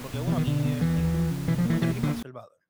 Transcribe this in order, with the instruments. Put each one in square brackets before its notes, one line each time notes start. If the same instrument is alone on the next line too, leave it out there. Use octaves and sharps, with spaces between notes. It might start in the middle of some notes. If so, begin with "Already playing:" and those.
[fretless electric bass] B2
[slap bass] E3 [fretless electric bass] B3
[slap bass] D#3
[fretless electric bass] B2 [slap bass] D3
[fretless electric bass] B3
[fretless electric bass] D#2 [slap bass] E3
[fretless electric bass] D#2
F3
C#3
[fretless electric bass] B2 [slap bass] E3
[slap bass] F3
[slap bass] E3 [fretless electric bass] A#3
[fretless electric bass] B2 [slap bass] E3
[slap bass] D3 [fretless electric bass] A#3